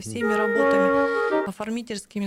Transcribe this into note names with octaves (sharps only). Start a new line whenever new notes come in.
G#4 A#4
C#4
G#4
D#4 G4